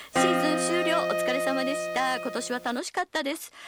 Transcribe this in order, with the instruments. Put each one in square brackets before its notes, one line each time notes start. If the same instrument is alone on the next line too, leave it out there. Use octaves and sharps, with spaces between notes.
[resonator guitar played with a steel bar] F3 C4 [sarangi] D#5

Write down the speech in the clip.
シーズン終了お疲れ様でした。今年は楽しかったです。